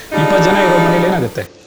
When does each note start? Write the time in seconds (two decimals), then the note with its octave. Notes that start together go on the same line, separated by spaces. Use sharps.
0.11 F3 G3 G#3 D4 D#4